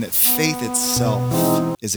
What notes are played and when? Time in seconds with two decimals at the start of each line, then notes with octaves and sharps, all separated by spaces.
0.23 B3
0.96 B2
1.31 E3 G#3 C4 D#4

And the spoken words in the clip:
that faith itself is